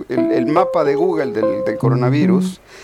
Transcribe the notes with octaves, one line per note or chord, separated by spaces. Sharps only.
E4
C5
G#4
C5
C3
F#3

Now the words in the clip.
el, el mapa de Google del, del, coronavirus